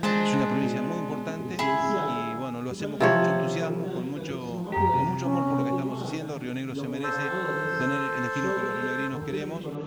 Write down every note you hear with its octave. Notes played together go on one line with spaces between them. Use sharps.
G#3 D4 C5 A#5
E4 G#4
C3 F3 C#5
F#2 G4 A#5
C3
C#4
A4 C5